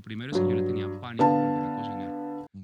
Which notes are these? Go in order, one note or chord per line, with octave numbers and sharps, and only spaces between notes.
G2 F#3
D3 B3 F5 A5